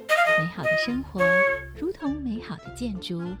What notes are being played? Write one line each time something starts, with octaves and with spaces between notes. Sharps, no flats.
D#5
F5
D#5
D#5
C#5